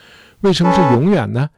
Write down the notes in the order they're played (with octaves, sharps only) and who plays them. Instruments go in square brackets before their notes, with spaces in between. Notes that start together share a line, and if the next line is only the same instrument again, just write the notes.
[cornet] C#4 [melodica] A4 B4